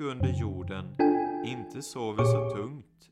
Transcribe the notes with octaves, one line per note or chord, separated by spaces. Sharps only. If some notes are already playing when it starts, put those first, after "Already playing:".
F#2 C#3
D4 F4 A4 G5 G#5
A#2 G4 G#4 C#5 C#6 D6